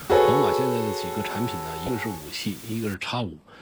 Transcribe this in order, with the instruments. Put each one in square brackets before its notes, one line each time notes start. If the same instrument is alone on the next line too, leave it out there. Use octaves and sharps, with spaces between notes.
[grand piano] F#4 G#4 A4 B4 C#5